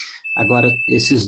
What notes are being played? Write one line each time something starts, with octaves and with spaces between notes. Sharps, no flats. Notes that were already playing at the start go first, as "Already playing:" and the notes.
E7